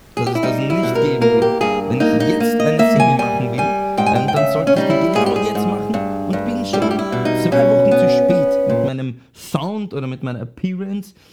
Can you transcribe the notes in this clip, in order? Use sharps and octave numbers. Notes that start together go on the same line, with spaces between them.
G#4
G4
E4
G3 D#4
E4
B2
A#4
A#3 A#4
G4
G2 G#4
A#3 D#4
D#4
A#3
D#5
A#3 E5
G#5
G3 G#5
G3 G#5
G#2 G5
G#5
G5
G5
C#3 E5
C#4
G3 D#4
E4
G#2 G#4
G4
G#4
G#2
G2
G2
G3 G4
E4
G4
E4
B2
D#4
B2 C#4
B3
B3
A#2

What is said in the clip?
dass es das nicht geben wird. Wenn ich jetzt eine Single mhm. machen will, äh, dann sollte ich die genau jetzt machen und bin schon zwei Wochen zu spät mit meinem Sound oder mit meiner Appearance,